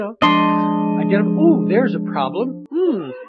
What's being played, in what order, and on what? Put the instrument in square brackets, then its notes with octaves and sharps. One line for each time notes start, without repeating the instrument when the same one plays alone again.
[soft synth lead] F3 [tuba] G#3 [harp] D4 [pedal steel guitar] D#5 C6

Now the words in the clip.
know, identify, ooh, there's a problem. Hmm,